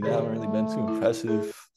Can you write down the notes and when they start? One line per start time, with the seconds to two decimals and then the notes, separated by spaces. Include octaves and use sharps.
0.02 C3 D#3 G#4 D5
0.30 A3
0.88 E4
1.27 A3 G#4